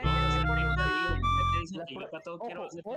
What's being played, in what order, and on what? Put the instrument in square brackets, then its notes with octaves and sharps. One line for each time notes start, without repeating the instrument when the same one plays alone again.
[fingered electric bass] B1 D#3 [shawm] A4
[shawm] F5
F#4
[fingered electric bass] F1
[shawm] D6